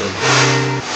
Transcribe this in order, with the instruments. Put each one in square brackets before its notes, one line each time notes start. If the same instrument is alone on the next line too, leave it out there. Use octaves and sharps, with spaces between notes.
[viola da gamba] C3 D4 [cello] A#4